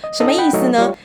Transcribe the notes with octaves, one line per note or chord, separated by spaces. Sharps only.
D#5
C#4 D#4 A4 D#5
F#5 G5 B5
F#3 A3 D#4 A4 C#5 D#5
G3 F4 C#5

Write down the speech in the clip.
什么意思呢？